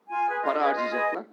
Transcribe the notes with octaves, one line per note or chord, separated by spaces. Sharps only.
F4 G#5
G#4 B4
F4 D#5
G#4 B4
F4 D#5
G#4 B4